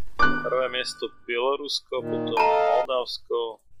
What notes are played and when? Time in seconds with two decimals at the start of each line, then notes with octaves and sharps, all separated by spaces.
0.19 D6 F#6
1.96 A#2 D#3
2.37 A4 D#5 F5 A5 A#5